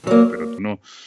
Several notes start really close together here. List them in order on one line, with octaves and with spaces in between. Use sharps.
E3 F#3 A#3